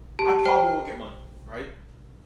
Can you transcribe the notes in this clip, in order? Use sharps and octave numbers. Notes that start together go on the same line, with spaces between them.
G4 A5
A5
C5 G5